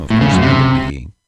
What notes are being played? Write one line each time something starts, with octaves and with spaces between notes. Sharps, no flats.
A2
C#3
F#2
C3